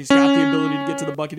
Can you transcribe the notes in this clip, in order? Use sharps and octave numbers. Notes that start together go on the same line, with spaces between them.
C#4